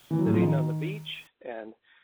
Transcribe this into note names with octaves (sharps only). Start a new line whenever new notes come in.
E3
F#3
A2
F3
D#3